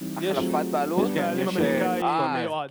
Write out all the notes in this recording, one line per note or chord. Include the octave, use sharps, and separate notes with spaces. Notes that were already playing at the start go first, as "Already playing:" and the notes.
Already playing: E3 G3 C4 D#4
F#3 A3 C4 F4 G#4
G3 B3 D4
F3 A#3 D#4 G#4 B4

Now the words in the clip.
יש- החלפת בעלות. יש כן, בעלים יש, אמריקאי אה, מיועד.